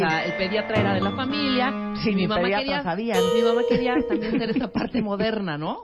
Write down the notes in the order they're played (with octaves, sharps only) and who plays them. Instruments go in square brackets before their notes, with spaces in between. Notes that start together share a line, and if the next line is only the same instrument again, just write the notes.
[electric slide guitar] A2 D5 [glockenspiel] C7
[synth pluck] G2 A#2
[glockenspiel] D6
[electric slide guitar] G#3 G#4 [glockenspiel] D6
[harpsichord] A#4 B4 D#5